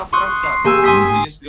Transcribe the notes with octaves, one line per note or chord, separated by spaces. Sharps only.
C6 C#6 D#6 F#6
C7
A#3 G4 G#5 E6
G#5 C6 D#6 B6